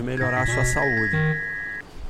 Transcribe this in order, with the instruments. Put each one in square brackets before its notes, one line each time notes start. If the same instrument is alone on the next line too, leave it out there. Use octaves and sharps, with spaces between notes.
[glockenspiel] G#6
[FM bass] G#2 [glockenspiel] A#6
[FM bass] G#2 [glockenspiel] B6
[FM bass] A#2
[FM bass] B2 [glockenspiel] B6
[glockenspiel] G#6
A#6
G#6
[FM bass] D#3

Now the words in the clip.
melhorar sua saúde.